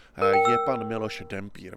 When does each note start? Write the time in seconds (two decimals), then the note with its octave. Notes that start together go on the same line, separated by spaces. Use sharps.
0.22 A#4
0.33 G5
0.45 E6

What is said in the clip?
eh, je pan Miloš Dempír.